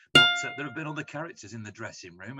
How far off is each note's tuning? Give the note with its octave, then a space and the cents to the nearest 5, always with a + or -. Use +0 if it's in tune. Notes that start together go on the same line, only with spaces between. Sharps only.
F5 +15